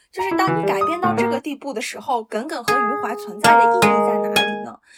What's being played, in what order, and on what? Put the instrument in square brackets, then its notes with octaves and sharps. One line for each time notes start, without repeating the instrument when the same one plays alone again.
[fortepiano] A#5
E4
E3
G3
D#6
A2
A#3
[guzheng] G#4
A#3
G#3
G#5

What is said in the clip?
就是当你改变到这个地步的时候，耿耿和余淮存在的意义在哪里呢？